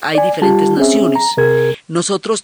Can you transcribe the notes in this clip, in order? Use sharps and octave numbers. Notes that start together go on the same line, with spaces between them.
D5 G#5
G3 F4 G4 A5
C4 C#4 G#4 E5
A#5
C3 G#4 A#4 G#6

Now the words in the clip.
hay diferentes naciones. Nosotros